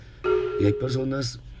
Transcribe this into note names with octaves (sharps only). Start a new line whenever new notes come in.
F#4 G#4